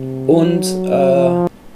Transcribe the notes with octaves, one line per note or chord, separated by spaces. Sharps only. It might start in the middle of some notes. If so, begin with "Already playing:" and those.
Already playing: C3
F#3
F3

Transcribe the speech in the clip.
Und äh,